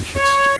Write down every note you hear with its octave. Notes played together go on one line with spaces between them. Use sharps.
C#5